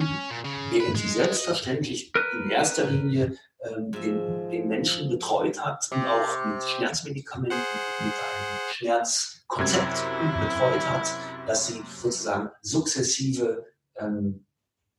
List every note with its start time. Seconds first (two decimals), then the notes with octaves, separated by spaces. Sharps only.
0.01 C#4
0.31 A#2
0.45 C#3
0.80 B4
0.95 G#3
1.37 D#5
2.15 A#4 B4
3.93 G#2 F3 E5
5.92 C3
7.50 G#4 C5 F#5
9.58 F#2 C3 E4 G#6